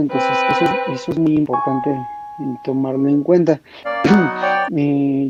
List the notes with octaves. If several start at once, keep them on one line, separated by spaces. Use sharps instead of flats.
C4 B4
G#5 C#6
A#3 C#4 D5 F5
F#3 B3 D#4 F#5
C#5 D5 G5